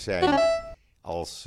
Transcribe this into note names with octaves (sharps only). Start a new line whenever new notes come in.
F#4
D4
C#4
E5